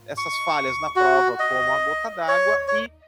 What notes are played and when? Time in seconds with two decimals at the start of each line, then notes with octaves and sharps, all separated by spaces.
0.18 C#6
0.96 F#4
1.39 D#5
2.28 C#5
2.68 C#5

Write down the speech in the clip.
essas falhas na prova como a gota d'água e